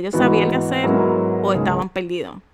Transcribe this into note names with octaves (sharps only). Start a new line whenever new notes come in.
G#2 E3 B3 F#4
G#2 F#3 B3 E4 A#4
C#2 C#3 G#3 D#4 G#4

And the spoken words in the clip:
¿Yo sabía qué hacer o estaban perdidos?